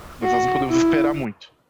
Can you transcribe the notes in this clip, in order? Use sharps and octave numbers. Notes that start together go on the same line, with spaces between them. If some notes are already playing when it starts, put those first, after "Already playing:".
F#4
E4